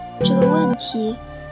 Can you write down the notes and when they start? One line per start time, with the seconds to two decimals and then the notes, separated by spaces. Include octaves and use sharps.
0.21 D3 F#3 A3 B4
0.42 B4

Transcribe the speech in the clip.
这个问题